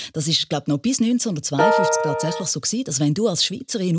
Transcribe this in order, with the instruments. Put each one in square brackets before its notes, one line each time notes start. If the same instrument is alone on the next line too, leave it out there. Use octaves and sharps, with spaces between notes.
[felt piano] A#4 D#5 A5